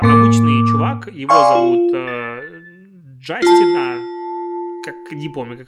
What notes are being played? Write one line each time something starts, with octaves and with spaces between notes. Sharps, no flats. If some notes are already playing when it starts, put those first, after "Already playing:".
A2 A#3 D6
D5 F5 G#5 C6 C#6
F4
A6
F4 A5